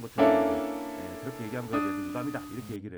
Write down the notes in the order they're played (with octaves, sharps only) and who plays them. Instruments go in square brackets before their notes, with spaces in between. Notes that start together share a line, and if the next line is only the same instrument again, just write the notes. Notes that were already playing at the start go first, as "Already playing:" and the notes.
[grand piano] A#3 C#4 D4 E4 A4
D4 D#6